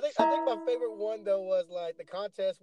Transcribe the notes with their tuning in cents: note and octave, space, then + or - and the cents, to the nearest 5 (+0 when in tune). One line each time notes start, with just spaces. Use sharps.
E4 +0 D#5 +45 A#5 +0